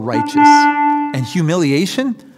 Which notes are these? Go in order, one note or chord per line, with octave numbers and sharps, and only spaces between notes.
D4
D4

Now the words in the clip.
righteous. And humiliation